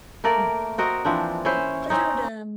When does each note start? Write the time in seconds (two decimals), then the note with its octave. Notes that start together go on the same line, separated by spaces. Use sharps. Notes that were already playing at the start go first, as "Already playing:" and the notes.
0.24 A3 A#3 A#4 D5
0.78 C4 F#4 A#4 D#5
1.05 E3 F3 C4 D4
1.45 C#4 E4 C5
1.90 C4 C#4 D#4